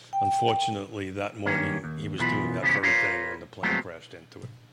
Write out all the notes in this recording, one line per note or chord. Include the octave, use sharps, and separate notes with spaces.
G5
F#2 D#3 A#3 C#4
D#2
B1 E2 E3 B3 F4 B5
C#3 F3 B3 C#4 G4
F4 G4 A#4 B4 C#5 F5
F3 F#3 G#3 A3 B3 C4